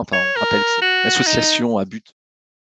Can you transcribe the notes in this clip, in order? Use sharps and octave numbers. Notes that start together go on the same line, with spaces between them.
C#5
A#4
F#4
D#4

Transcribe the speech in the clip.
Enfin, on rappelle que c'est une association à but